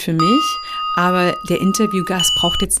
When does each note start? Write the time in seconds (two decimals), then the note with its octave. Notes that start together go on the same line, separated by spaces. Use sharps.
0.20 D#6
2.20 F#7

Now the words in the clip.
für mich, aber der Interviewgast braucht jetzt